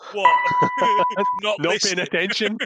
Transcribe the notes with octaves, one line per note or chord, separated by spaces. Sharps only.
B5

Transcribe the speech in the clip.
What? Not Not paying attention.